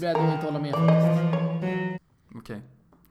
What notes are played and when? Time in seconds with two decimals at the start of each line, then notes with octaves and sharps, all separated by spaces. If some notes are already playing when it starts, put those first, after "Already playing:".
0.15 D#3 A#4
0.73 E3 D5
0.88 D#5
1.03 F3
1.33 C#5
1.62 F#3